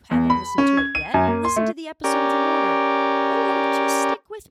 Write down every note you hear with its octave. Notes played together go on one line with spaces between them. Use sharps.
E2
B5
C#4
G#6
D#7
F#2
A#3
C6
A3
C#4 G4 A#4 D5